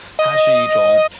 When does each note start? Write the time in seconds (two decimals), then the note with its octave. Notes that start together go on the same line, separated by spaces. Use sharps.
0.19 D#5